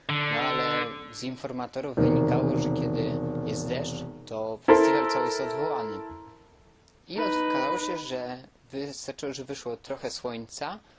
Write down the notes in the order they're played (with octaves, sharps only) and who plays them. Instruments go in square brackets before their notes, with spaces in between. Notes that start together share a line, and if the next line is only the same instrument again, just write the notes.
[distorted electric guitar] D3
[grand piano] E1 C3 D#3 A#3
[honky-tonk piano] E4 A4 A#4 [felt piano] C5 A#5 C6
[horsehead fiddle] D#4 B4